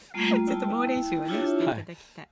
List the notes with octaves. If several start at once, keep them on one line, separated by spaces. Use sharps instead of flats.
G3 A3 A#3 F4
E4 G5 A5
D4 E4 F4 G4 C#5 E5